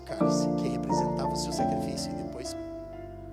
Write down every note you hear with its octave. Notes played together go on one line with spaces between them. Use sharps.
D3 F3 A#3 D4 D6
D3 F3 A#3 D4 A#5
A5
A#5
A5
F2 D3 A3 C#4 G5